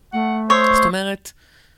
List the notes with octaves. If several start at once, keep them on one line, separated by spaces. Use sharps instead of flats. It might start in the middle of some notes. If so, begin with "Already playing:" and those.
A3 F#5
C5 C#5 C#6 D#6 E6